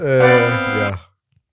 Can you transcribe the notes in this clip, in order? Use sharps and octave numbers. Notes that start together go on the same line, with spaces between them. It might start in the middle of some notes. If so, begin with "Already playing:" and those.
B3 C4 B4 D5 F5 F#5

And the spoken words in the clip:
Äh, ja.